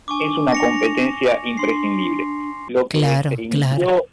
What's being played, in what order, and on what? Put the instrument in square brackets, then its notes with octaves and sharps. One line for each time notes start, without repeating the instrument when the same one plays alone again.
[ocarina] D4 [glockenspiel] G#5 C#6 D6
[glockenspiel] A#6 C#7 F7
[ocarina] D4 [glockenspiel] C6 C7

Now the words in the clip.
es una competencia imprescindible. Lo que Claro, se inició claro.